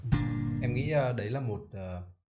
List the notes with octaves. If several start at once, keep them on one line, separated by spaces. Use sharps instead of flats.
G1 A#2 A#3 D4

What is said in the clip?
Ừ. em nghĩ ờ, đấy là một uh